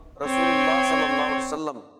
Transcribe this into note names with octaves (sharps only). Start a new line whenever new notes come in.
C4 C#5 G5 G#6